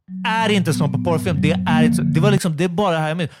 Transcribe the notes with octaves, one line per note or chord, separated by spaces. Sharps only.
F#3
F3
A#2
A#2
F#3 B3
A2
A2
F#2
F#3
F#3
D3 A#3
F3
D3
C#3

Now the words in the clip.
är inte som på porrfilm. Det är inte så, Det var liksom, det är bara det här jag minns.